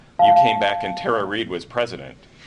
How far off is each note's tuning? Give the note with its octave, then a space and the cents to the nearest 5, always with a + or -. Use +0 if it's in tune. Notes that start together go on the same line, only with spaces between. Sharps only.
F5 +0 A5 -10